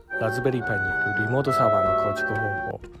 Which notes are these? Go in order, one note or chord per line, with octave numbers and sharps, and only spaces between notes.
G2 F#3 A3 G5
G5
E2 C3 G3
F#5
E2 C3 G3
E2 C3 G3
E2 C3 G3 E5
G2 F#3 A3
G2 F#3 A3 G5
F#3 A3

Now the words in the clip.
ラズベリーパイによるリモートサーバーの構築方法